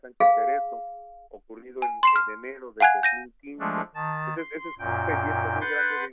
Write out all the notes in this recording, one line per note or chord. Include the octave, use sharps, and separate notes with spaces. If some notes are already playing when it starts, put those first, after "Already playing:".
G#4 F5
G#5
C6 C7 E7
F6
F5 F#5 G#5 F#6 G#6
G6 A#6 D#7
F3 G#3 A3 D4
D#3 A5
C6
F#2 A#2 G5
B4 F#5 C6 G6 A6